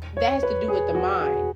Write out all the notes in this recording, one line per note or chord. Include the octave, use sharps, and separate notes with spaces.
C#5
B4
G#4
F#4
G#4